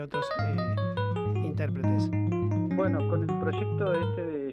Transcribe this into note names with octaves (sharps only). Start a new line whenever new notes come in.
B4
C#5
D#5
G#2 F5
F3
D#5
G#2
F3 C#5
G#2 B4
F3 G#4
G#2
F#4
F3
G#2
F3
G#2 D#4
F3
G#2 D#4
F3 F4
G#2
F3 D#4
F#3 C#4
D#4
G#2 C#4
G#2 G#4
D#3
F#3 F#4
G#2
F#4
G#2 G#4
D#3
F#3 A#4
B4
G#2 A#4